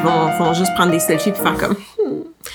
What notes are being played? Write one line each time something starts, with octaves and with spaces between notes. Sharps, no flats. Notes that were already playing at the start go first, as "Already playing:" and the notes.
Already playing: G#2 F3 F5
F#5
F5
F#5
F5
D#5
D#5
D5
G#2 D#3 F#3 A#4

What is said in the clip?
vont font juste prendre des selfies puis faire comme hmm.